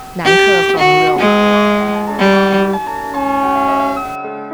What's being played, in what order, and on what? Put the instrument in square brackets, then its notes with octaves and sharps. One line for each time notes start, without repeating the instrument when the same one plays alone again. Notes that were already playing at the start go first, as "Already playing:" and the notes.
[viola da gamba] G4
F#4
G#3
G3
[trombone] C#4